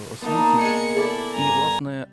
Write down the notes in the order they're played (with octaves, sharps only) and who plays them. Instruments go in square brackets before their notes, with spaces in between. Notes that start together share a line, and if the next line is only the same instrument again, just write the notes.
[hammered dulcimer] A#3 B3 [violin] D4 D#4
[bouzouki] G#3 G#4 [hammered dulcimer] G#5 [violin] C#7
[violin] E4 [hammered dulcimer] A4 G#5 [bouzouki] D5
[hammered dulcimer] G2 [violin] G#5 A#5